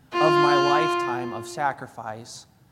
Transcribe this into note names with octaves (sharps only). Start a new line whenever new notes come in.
F4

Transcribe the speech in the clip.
of my lifetime of sacrifice,